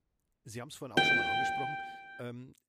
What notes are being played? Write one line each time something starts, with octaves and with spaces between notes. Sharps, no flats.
G5